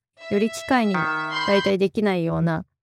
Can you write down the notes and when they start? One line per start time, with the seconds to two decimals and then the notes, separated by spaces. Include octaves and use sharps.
0.20 E5
0.94 D#3
1.33 B5 C6 G6